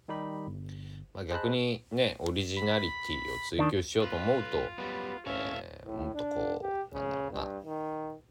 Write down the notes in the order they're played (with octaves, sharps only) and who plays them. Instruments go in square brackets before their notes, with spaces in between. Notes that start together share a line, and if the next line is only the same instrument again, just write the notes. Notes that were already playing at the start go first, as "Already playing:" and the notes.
[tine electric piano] D#3 G3 D#4 G4 B5
G1
G#4 C5 D#5 A5 B5 F#6
[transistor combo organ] B5
[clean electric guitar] D#3 D4
[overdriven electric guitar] B1 B4 [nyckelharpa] F4
[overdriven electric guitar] F#2 G3 [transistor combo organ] B3
[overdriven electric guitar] A2 F5 [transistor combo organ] C#4 [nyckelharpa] E5
[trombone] A2
D4
G4
C#3
G2
D#3